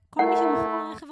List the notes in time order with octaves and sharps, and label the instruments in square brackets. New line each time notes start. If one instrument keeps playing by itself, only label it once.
[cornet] A3 [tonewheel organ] E4 [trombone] A#4 [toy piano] F#5